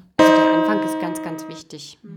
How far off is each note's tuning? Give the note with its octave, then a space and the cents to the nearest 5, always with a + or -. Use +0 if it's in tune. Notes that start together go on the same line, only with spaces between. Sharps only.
D#4 +25 C5 +0 D#5 -45